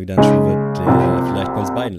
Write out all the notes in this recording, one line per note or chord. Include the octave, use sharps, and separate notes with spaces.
C#3 G#3 D#4 G#4
C2 C3 F3